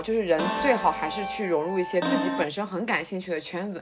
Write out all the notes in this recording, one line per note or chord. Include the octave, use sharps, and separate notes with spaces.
G3 A3 C4 A5 D6
G5
A5
F3 C4 C#4 D#4